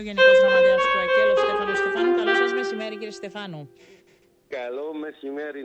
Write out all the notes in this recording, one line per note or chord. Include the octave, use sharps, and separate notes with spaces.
C5
C5
C#5
C5
G#4
G4
F4
G4